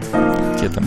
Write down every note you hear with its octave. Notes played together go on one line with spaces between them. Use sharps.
F3 A#3 D#4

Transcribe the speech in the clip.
Где там?